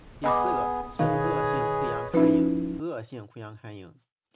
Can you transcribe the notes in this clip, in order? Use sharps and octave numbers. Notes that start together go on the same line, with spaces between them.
B3 G#4 D#5 B5 D6
B2 D#3 G#4 B4 C#5 D#5 F5
F3 C#4 D#4 E4 B4